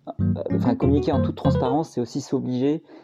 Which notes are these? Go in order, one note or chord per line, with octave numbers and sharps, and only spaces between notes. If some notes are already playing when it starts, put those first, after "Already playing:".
G2 D#3 F#3 A#3
G#2 F3 G#3 C#4
C4
E2 B2 F#3 F4
F#4
F#2 D#3 G3 A#3 C5
F2 C#3 F3 G#3 C5
B4
A#4